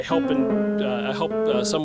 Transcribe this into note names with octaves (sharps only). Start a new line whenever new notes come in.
C#4
C4
A3
G#3
A3
G#3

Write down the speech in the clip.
help in, uh, I help uh, some